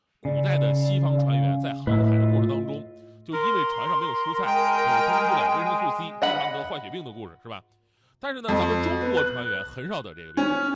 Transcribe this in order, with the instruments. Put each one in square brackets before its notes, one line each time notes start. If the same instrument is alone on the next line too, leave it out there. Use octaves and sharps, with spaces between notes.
[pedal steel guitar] C#3 [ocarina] D5
[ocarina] F5
[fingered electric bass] A2 [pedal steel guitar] B4 E5 E6 [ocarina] D#5
[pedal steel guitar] F4
[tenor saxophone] A#4 [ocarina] C6
[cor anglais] G#3 [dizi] G5 [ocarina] G#5
[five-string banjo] D#5 F#5 B5
[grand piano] F2
B3
F#6
C#4